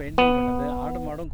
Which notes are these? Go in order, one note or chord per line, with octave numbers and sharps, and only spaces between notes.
B3